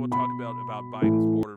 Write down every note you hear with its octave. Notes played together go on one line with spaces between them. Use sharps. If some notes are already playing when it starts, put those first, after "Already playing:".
Already playing: B2
B5
A2 E3